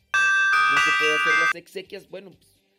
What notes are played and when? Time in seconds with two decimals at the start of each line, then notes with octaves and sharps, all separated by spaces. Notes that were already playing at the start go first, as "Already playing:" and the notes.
0.14 D6 G6 G#6 E7
0.52 D#6 F#6 D7
0.77 D6 F#6 G#6 B6 E7 F7
0.99 D7 F7
1.27 G6 C7